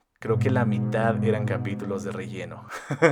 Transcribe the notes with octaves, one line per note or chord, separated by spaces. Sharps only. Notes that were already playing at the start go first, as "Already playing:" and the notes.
G#2 B2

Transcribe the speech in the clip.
Creo que la mitad eran capítulos de relleno.